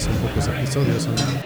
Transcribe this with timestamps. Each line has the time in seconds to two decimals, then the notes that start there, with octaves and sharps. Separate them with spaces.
0.02 F1 E2
0.14 C2 F2 B2 F#3
0.35 D2 G#2 D3 D#3
0.53 C3
0.84 D#3 E3 G#3 C#4
1.17 C3 D#3 C4 C#4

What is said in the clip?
son pocos episodios, son